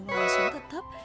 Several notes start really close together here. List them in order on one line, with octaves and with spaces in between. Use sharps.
C#5 B4 F#4 D#5 E5